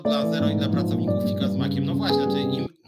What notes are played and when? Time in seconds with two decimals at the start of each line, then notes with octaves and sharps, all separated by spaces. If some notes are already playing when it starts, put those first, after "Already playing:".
0.05 A3 D5
0.23 E3
0.40 G#2
0.56 A#2
0.73 F3
0.90 A#2
1.07 G2 D5
1.24 G2
1.41 G2
1.58 C#3
1.75 C#3
1.92 C#3
2.09 B3 G#4
2.26 G3
2.43 C3